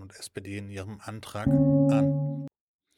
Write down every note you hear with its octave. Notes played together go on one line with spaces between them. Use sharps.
D3 A#3 C4 C#4